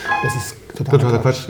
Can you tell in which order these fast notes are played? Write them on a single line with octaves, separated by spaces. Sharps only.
G#6 C6 G#5